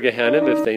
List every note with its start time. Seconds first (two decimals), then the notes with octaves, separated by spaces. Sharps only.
0.25 D4
0.41 D#4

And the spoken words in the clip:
Gehenna if they